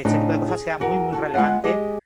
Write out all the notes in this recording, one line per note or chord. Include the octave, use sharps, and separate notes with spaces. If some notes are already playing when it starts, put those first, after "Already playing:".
A2 C#3 A3 C4 D4 D#4
G#4
E2 F#4 A#4
F#4 A4
G#3 B3 F4 F5 F#5
G#3 G4 G#4 D#5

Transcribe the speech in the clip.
este tipo de cosas sea muy, muy relevante